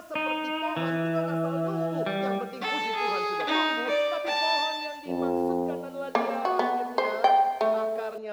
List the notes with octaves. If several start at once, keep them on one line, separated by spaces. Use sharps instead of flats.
D#4
E3
G3
A4
G#4
D#4
D5
A5
F2
A#3
F#4
B3
C5
G5
A3